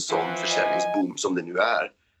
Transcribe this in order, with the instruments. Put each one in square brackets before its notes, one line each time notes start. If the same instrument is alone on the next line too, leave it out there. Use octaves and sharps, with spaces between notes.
[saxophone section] E3 F3 [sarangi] F#5
[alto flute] D#5 [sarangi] G#5